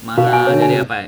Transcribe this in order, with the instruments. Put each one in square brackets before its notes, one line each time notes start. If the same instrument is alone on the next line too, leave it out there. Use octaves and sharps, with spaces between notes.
[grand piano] B2 [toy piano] F5
[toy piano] G#5
C#5
G#5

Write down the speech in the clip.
mahal, Iya. jadi apa?